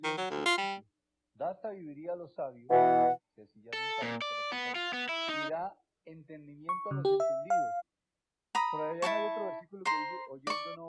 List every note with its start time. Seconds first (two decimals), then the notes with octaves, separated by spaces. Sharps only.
0.04 D#3
0.18 F#3
0.30 D2
0.46 F4
0.58 G3
2.70 B2 E3 F#5
3.73 A4
4.02 A#2
4.22 D5
4.52 B3
4.75 F4
4.93 B3
5.09 E4
5.29 D#4
6.69 C#6
6.91 C#3
7.05 G4
7.20 E5
7.50 F5
8.55 A#5 B5 D#6
9.02 E4 A4 A5 C#6
9.85 C5 A#5 C6
10.47 D5 C#6